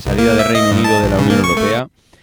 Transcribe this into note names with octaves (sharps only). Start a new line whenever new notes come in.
C2
A#3
E5
D#5
G2
A5
A#1
C#3
A#3
C#6
A3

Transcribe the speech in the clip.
salida de Reino Unido de la Unión Europea,